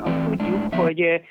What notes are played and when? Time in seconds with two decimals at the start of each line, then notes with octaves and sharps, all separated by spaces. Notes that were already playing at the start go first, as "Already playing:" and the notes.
0.06 E3 A3 C4 D5
0.39 A2 G#3 D4
0.72 D3 F3 B3 E5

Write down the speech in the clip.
azt tudjuk, hogy